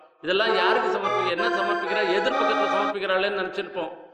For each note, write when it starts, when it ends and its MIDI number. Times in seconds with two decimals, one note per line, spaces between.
0.47 0.95 66
0.47 0.95 69
1.03 1.29 47
1.03 1.29 68
1.03 1.29 86
1.38 1.84 65
1.38 1.84 91
1.86 2.29 71
1.86 2.29 76
1.86 2.29 80
1.86 2.29 90
2.31 2.90 61
2.31 2.90 75
2.31 2.90 79
2.31 2.90 86
2.31 2.90 87